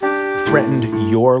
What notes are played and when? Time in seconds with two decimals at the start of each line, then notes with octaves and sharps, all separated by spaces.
0.02 D4 G4
0.47 A2
0.92 A2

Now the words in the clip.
threatened your